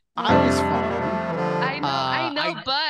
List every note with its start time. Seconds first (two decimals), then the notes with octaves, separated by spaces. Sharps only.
0.17 A#3
0.29 F2 C3 F3 G3 A3 D4
0.72 A#3
0.81 A3
0.89 G3 A#3
0.99 F3 A3
1.29 E3
1.35 D3 F3